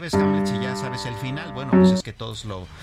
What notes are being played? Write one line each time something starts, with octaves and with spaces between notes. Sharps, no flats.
G2
F#2